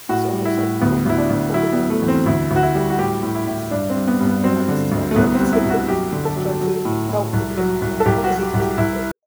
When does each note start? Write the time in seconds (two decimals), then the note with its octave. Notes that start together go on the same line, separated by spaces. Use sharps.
0.09 A2 F#4
0.33 G3
0.45 E4
0.57 A2
0.81 D2 B3
1.06 D2 E4
1.18 D4
1.30 D2
1.54 F#3 E4
1.72 B3
1.78 F#3
1.90 A3
2.02 E2
2.08 C4
2.26 D2 E4
2.51 D2
2.56 F#4
2.63 E4
2.75 G3
2.90 F#4
2.98 A2 G4
3.23 A2
3.35 E4
3.47 A2
3.71 G2 D4
3.89 C4
3.95 G2
4.07 B3
4.20 G2
4.25 B3
4.44 F#3 C4
4.68 D3
4.92 D2
5.11 A3
5.16 C2 B3
5.34 C4
5.40 G3
5.52 E4
5.64 B2
5.70 F#4
5.88 F#2 G4
6.12 D3
6.25 A4
6.36 F#3
6.61 F#3
6.85 A2
7.09 A2
7.33 C2
7.57 F#3
7.82 C2
8.00 A4
8.06 C2 G4
8.24 F#4
8.30 F#3
8.37 F#4
8.42 G4
8.54 C2
8.60 G4
8.78 C2 E4